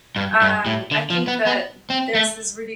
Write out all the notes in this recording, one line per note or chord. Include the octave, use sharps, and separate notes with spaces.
G2
G2
A2
D3
F3
B3
B3
C4
A3